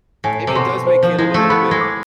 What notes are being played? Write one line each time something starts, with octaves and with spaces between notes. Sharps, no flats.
A2 G#5
C3
B2 C6
C5
F3
G#3 E4
A3
B3 B5
G#3
D6